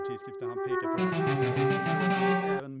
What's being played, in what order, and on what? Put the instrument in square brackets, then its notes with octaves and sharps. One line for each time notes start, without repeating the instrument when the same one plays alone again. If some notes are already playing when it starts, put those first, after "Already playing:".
Already playing: [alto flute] G4
F#4
G4
F#4
E4
[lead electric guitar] F#3 [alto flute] F#4
[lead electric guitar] E3
[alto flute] G4
[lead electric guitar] C#3
[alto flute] G4
[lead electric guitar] B2
[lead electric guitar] C#3 [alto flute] G4
[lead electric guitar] G3
E3
F#3
G3
F#3